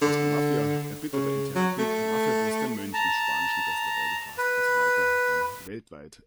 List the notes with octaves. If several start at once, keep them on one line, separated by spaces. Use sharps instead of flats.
D3
C#3
F#3
A3
A5 A#5
B4